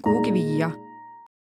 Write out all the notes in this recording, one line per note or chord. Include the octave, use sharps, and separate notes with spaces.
A#2 G#3 D#4 A#5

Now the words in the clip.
kuhugi viia.